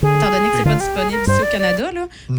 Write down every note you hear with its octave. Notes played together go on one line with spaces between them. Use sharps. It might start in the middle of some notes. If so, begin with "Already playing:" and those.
D3 G#4
D3 F4
G4
G#4
A#4
G2 C5
D5
D5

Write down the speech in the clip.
Étant donné que Ok. c'est pas disponible ici au Canada, là, Mhm.